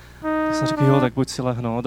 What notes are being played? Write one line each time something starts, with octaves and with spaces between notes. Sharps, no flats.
D#4
D4